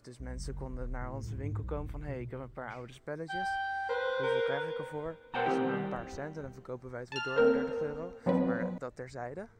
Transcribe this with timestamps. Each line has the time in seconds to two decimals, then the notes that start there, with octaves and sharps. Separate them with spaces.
0.19 B1
0.36 F#1
0.68 D1
1.02 A2
1.22 C2
1.38 G#2
1.63 B1
1.76 E1
2.08 B2
3.29 G5
3.89 B4 C5
4.23 A#4
5.34 A#4 C5 F#5 G5 A5 A#5
5.46 D#3 C4 E4 G4
5.66 G3
7.12 A5 F6
7.36 A#3 C4 A#4 C5
8.26 F3 F#3 B3 C4 D#4 B4